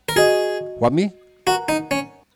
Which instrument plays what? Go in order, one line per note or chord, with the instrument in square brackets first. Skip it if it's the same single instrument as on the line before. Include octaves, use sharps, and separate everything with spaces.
[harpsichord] A#4
[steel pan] F#4 D#5 F#5 [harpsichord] G#4
[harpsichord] F#4 [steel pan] A#4 F#5 A#5
[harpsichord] D#4
C#4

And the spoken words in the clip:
Juanmi.